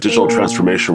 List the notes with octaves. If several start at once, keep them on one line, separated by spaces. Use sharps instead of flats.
A#3
A#2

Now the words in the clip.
digital transformation.